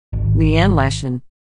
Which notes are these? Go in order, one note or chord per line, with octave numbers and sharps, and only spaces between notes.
G#1